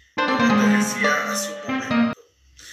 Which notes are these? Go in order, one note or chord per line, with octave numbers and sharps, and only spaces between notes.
D4 C5
C4 D5
A#3 C5
G#3 G#4
D5
C4
A#3 D#5